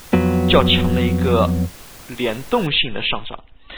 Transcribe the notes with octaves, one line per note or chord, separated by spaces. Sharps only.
F2 F#3 B3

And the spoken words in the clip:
较强的一个联动性的上涨。